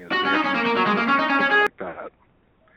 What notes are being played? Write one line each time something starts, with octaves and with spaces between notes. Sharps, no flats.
F#4
C#4
D#4
C#4
A#3
A#3
F#3
G#3
A#3
C#4
D#4
C#4
C#4
G#4